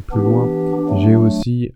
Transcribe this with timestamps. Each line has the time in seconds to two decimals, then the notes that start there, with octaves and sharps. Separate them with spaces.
0.12 E3 B3 D4 G4
0.88 F#3 A3 D4